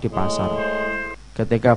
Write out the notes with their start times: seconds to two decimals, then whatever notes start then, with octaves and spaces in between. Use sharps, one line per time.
0.11 A2 G#3
0.57 C5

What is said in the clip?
di pasar. Ketika